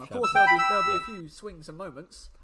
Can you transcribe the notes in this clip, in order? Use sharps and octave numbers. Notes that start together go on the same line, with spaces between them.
E6
G5
B5
E6